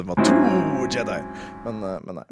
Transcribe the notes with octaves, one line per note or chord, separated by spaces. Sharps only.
G#2 F#3 C4 C#4 D#4 E4